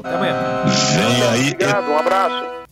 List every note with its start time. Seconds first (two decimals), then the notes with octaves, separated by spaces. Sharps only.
0.05 C3 C4 D#5 E5 F#5
1.64 B3 E4 B4